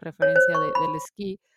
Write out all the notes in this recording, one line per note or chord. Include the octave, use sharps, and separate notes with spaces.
C#5
C5
C#6
B5